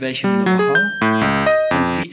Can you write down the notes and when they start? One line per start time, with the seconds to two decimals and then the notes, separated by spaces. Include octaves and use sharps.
0.24 G3
0.46 F#3
0.59 G#4
0.75 G6
1.01 A2
1.21 C#2
1.46 D#5
1.71 F2